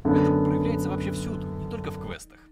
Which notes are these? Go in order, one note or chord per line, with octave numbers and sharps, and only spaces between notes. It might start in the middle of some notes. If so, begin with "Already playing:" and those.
F#2 D3 B3